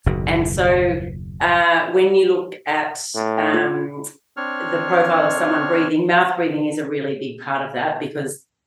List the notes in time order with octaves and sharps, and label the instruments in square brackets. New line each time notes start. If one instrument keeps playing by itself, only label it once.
[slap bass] F#1 D#2 B2
[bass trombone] A2
[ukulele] F4 C#5
[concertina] C4 D4 C#5 F6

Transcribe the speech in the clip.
and so uh, when you look at um, the profile of someone breathing, mouth breathing is a really big part of that because